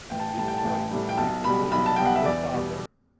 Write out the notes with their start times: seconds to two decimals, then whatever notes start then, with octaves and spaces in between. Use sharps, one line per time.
0.10 A1 G5
0.19 A5
0.29 G5
0.38 A2 G3 A5
0.48 G5
0.58 A5
0.65 A1 G5
0.91 A2 G3
1.09 G5
1.17 B1 A5
1.44 B2 G3 B5
1.71 B1 B5
1.86 A5
1.96 B2 G3 G5
2.05 F#5
2.16 E5
2.25 E2 D5
2.52 B2 G3